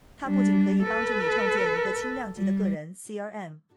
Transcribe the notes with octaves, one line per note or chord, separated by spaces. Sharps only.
G3 D4
A4 B4
G3